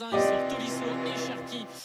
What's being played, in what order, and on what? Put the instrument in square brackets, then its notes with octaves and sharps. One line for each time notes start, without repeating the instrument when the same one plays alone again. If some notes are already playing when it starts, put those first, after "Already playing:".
[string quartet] C3 E3 F4 [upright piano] G4 D5 D#5